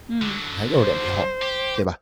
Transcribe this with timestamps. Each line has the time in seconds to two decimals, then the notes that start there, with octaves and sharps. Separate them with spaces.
0.22 D3 F#3
0.79 C5
1.42 G4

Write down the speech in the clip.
嗯你看又是脸皮厚，对吧？